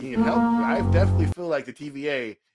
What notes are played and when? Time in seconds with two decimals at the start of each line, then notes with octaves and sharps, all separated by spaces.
0.16 A#3
0.81 F#1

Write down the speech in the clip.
can mm-hmm. help them. I definitely feel like the TVA